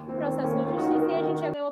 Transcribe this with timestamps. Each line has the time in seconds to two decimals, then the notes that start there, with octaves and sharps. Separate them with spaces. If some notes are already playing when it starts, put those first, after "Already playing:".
Already playing: D#2
0.09 C4
0.18 D#3
0.27 C4
0.43 D#2 A#3 C#4
0.66 D#3 F4
0.77 D#4 F#4
0.95 D#3 A#4
1.17 D#3 F#4 A#4